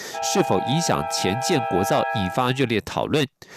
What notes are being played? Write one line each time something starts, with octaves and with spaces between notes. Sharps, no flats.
A#4 E5 G5 G#5